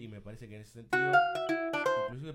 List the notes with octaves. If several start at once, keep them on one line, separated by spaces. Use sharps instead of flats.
F#4
F5
E5
E4
D4
C5